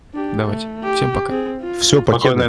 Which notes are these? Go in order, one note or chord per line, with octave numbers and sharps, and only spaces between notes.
D4 G4
A3
G4
C4 G#4
F4